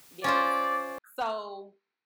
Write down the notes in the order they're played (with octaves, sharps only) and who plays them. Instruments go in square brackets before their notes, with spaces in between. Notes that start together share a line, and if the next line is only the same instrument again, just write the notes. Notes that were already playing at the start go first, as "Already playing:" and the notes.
[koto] C#4 F4 C5 [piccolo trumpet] D5